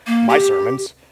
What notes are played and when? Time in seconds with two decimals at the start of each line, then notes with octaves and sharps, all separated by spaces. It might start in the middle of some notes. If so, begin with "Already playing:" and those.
0.07 A#3
0.29 G4